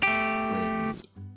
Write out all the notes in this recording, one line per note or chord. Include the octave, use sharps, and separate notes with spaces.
A3 G4